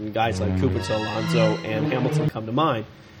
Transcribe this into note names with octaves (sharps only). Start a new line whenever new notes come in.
F#2
A#5 E6 G#6
E3 C6 F6 B6
D3 D#3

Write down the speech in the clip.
And guys like Kubica, Alonso, and Hamilton come to mind.